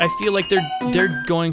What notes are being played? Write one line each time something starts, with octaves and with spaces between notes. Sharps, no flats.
C6
D#7
F7
F#5
B3
G6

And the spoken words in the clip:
I feel like they're they're going